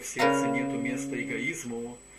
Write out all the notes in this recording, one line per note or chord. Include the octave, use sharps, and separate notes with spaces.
C#3 A#4 B4 F5 A#5